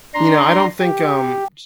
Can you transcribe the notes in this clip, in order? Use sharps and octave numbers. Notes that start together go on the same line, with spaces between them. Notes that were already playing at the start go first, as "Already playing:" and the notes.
D4 A#5 C6
G4